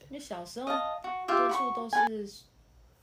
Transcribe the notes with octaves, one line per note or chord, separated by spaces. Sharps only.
D#5 F5 A5
F#4
F4 G4 E5
F#4 B5 C#6
A4 B4 G#5